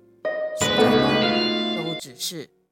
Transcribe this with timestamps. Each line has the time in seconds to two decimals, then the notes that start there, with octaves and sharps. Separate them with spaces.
0.25 D#5
0.62 D2 G#3 B4
0.78 C#2 B2 A3 B3 D#4 F#4 A4
1.23 F4 F5